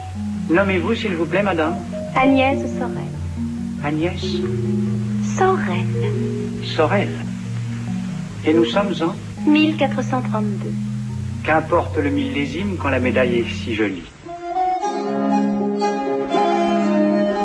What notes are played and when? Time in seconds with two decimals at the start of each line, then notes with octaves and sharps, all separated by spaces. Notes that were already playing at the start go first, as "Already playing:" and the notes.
Already playing: F#2 F#5
0.15 G#3
0.36 F3
0.57 F#2
0.79 A#3
1.01 F#3
1.22 D#3
1.43 F#2
1.64 A#3 F5
1.86 F#3
1.93 D#5
2.07 D#3
2.22 D5
2.29 F#2
2.51 A#3 F4
2.71 F#3
2.93 D3
3.14 F2
3.37 A#3
3.58 F#3
3.79 D3
4.01 F2
4.22 G#3 F#4
4.32 F4
4.42 A#2 F#4
4.65 G#3
4.87 A#2
5.09 G#3
5.30 A#2
5.52 G#3
5.72 A#2
5.94 A#2 A#4
6.03 G#4
6.13 A#3 F#4
6.23 G#4
6.37 F#3
6.58 A#2
6.79 A#2
7.01 A#3
7.22 F#3
7.44 A#2
7.66 A#3
7.88 F#3
8.09 D#3
8.30 G#2
8.52 A#3 A#4
8.73 F#3
8.95 D#3
9.16 G#2
9.37 G#3
9.59 B2
9.81 G#3
10.01 B2
10.23 G#3
10.44 B2
10.67 G#3
10.88 B2
11.09 F#2
11.31 A#3
11.52 D#3
11.73 F#2
11.95 F#2 B4
12.16 A#3
12.38 D#3
12.59 F#2
12.81 F#2
13.02 G#3
13.24 F3
13.45 F#2